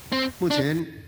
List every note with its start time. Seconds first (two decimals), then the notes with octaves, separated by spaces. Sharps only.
0.12 C4
0.51 D4